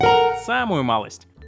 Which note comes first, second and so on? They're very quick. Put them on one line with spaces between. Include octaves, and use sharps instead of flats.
F#5 A#4 A#5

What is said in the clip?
Самую малость.